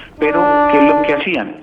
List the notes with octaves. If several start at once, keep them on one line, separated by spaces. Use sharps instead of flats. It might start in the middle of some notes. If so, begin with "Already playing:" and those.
D4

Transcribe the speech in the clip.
pero ¿qué es lo que hacían?